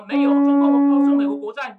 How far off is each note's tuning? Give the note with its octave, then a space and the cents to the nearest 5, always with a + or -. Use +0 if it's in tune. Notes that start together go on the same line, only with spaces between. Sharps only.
C#4 +30